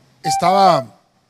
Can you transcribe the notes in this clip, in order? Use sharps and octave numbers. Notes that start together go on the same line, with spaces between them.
G5
F#5
E5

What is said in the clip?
estaba